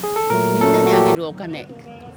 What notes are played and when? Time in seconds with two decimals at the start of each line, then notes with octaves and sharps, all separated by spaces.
0.04 G#4
0.16 A4
0.30 A#2 F#3 A3 A#4
0.61 A#2 F#3 A3 A4
0.86 F#4
0.93 A#2 F#3 A3 G4